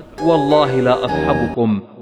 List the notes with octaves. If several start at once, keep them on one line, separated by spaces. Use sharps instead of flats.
G4 B4 C#5 G#5
E5 F#5
D#2 F3 F#3 C#4 G#5 A#5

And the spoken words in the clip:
والله لا أصحبكم